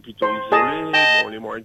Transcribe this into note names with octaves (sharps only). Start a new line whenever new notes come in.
C5
G#4 D#5 A5
D#5 G5 A5